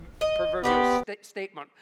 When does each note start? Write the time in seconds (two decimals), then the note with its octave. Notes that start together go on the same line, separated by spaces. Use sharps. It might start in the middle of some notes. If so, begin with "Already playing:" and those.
0.21 D#5
0.64 B3 C4 G4 D5